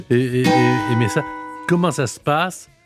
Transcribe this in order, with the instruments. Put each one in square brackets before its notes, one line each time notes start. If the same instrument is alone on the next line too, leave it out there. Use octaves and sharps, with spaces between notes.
[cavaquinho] D#4 B4 G5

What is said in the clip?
Et, et, et- mais ça, comment ça se passe?